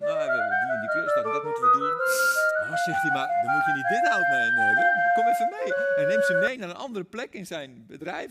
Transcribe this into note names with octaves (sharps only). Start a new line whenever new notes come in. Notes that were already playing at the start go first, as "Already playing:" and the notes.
D5
D#5
E5 F6
F5 F#6
F#5 G6
E5 F#6
D#5 F6
D5 E6
A4 D6
A#4
B4 D#6
B4 E6
C5 F6
F6
D#5 F6
F#6
F5
G5
F#5
F5
G5 F6
G6
F5 G#6
G6
F5
G5
F5
F5
C5
C#5 F#6